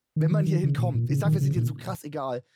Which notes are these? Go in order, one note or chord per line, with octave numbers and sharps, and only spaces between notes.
D#3
D#3
D#3
C#3
A#2
A#2
C#3
D#3
C#3
A#2